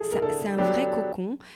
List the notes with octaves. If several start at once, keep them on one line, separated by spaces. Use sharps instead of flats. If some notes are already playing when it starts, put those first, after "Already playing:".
Already playing: G#4 A4
A#4
D3 A4
F#3 B3 D4 G4